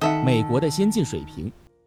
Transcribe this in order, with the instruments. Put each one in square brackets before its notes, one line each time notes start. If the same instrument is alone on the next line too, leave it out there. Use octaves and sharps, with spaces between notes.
[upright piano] D#3 [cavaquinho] A4 [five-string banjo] D#5 E5 F#5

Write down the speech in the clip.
美国的先进水平。